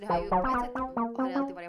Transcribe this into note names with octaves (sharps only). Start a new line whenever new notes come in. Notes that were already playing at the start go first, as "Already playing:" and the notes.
F3
F#3
C4
B3
C4
A#3
C4
C#4